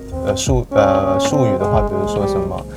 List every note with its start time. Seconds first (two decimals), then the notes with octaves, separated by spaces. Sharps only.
0.12 C4
0.71 C#4
1.02 C#4
1.31 C4
1.60 G#3
1.89 G#3
2.20 G3